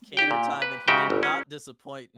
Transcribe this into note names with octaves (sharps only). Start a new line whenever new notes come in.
G4 G5
A#2
B4
G#2 C#3 F#4 G4 E5 G5
G1
C#4